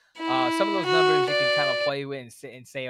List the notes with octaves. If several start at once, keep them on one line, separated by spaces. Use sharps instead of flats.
E4
F#4
D5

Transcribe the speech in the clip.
uh, some of those numbers you can kind of play with and say, and say,